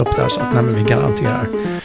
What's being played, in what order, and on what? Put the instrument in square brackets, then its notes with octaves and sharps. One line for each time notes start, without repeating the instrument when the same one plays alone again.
[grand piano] G#4
A4
B4
D4
B3
A3
A3
G#3
G#3
G#3
G#3
B3
A3
G#3
F3